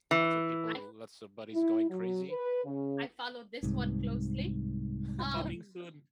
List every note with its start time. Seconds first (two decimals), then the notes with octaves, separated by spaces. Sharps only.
0.11 E3
1.53 E4
1.90 F#3
2.29 B4
2.65 C#3
3.63 C2 G#2